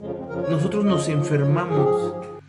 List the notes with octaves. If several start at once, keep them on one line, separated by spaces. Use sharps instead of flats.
F2 C#3 F3 G#3
C4
F2 C#3 F3 A#4
C#5
F2 C#3 F3
F2 C#3 F3 D#5
G#2 F3
G#2 F3 C#5
A#4
G#2 F3 G#4
G4
G#4
G#2 F3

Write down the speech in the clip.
nosotros nos enfermamos